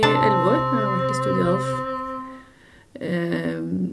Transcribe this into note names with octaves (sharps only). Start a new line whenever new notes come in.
C3 C4 D4 A5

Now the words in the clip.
elleve år. Jeg har vært i Studialf eh,